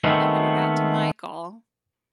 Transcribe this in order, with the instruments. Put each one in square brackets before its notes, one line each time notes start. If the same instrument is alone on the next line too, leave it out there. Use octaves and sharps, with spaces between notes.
[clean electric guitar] D#3 G#3 A3 B3 C4